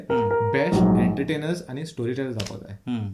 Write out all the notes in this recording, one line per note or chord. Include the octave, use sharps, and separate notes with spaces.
A#4
A#4
A#1 G#2 F#3